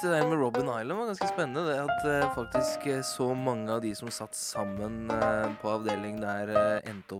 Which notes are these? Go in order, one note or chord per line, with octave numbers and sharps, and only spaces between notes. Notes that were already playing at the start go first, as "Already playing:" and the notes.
Already playing: G#5
B3
B3
G3 G5
F5
C4
D4 D#5
D5
D4
C4 D#5
D4
G#4
D#5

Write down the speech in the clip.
det der med Robin Island var ganske spennende. Det at uh, faktisk eh, så mange av de som satt sammen uh, på avdeling der, endte